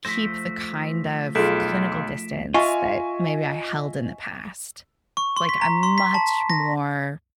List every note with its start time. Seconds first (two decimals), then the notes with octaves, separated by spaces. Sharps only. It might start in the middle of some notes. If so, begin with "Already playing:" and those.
0.05 F3 A3 C5 A#6 B6
1.35 B1 F4 G#4 A4 B6 D7 E7
2.54 F4 D#5 E5 G#5 C#6
5.17 C#6
5.36 C6
5.49 B6
5.61 A#5
5.83 C6
5.98 B6
6.14 A5
6.50 A#6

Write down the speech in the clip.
keep the kind of clinical distance that maybe I held in the past. Like I'm much more